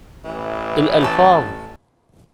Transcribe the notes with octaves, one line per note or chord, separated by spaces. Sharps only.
A1 E3
D3 C#4 A4